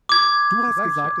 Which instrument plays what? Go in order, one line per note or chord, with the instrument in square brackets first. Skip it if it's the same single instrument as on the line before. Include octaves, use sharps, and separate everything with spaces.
[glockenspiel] D6 G#6